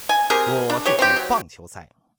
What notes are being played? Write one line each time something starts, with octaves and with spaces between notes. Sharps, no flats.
G#5
C4 G4 G#4 A#4
D4
E3 G4 C#5
C4 G4
F#3